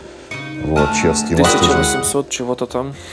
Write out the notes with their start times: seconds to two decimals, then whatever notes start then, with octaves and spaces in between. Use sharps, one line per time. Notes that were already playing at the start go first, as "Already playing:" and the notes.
0.31 C#3 D#4 C#7
0.76 D3 A3 D#5 G#5 A5 F6
1.44 G#3 E4 F#4 A#4 D5 G5 D#6
1.69 F#5